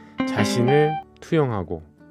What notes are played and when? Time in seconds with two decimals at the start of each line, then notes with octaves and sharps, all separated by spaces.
0.20 C4
0.38 G3 G#3 C4
0.68 G5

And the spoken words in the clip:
자신을 투영하고